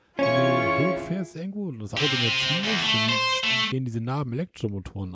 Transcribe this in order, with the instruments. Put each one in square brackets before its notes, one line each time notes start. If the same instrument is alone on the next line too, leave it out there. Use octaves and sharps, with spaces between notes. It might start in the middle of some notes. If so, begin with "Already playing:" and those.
[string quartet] E3 E4 G#4 [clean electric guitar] C#4 [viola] F4 [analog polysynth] C#5 C#6
[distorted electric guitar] C4 G4
E2
A3
C5
A3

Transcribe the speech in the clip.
Wenn du hochfährst irgendwo und das Auto mehr ziehen muss, dann gehen diese Narben Elektromotoren